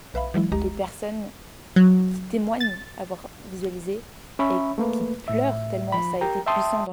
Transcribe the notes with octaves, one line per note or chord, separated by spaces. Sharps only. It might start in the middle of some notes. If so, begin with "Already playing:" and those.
B1 B4 E5 F5 B5
E3 F#3 G#3 E4
G1 D2 G#3 G4 D#5 A#5
F#3
A6
C#4 C#5 E5 B5
A3 A#3 B4
A2 E5
F3 B5
G4 A#4 G5 A#5
E5 G5 A5 C6 D#6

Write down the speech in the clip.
de personnes qui témoignent avoir visualisé et qui pleurent tellement ça a été puissant dans